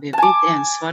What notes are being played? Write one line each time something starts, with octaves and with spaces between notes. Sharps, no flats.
G#5 A5 D6